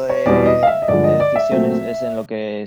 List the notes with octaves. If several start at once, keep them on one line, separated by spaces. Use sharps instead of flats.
C#5
E2 B2 G3 C4 D5
D#5
F5
E5
D#5
G2 D3 F3 G#3 D5
D#5
D5
E5
A#2 F#3 A3 C4